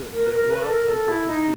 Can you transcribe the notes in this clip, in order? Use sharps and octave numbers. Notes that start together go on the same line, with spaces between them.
A#4
B4
A#4
B4
A4
A#4
A4
E4
D#4